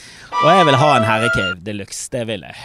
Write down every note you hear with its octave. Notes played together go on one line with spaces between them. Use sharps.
B5 D6
E5
F6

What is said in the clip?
Og jeg vil ha en herrecave de luxe, det vil jeg.